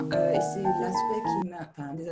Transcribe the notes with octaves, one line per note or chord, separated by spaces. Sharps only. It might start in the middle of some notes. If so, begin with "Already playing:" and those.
Already playing: C3 D#3
D5 E5
A#3 F#5 G#5
G5 A5
A#3
A5 B5
E3 G#5 A#5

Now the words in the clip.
et c'est l'aspect qui enfin,